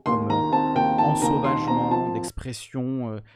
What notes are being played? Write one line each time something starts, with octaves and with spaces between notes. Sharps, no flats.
D#2 C6
D#3 A#5
C4 A5
D#2 G5
D#3 A5
D#2 A#5
D#3 C6
C4 A#5
F3 A5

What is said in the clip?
comme ensauvagement, d'expressions